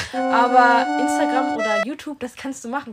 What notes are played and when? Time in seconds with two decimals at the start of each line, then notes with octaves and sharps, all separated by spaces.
0.14 C4 F#5
0.49 C4
0.86 D4
1.58 E5